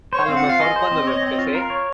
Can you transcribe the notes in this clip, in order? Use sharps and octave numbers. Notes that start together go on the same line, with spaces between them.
C5 C#5
C4 F5
F#5
F4 F5
G#4 D#5
C5
C4
C#5
C4
F4
A#4 F5
C#5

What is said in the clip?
a lo mejor cuando lo empecé,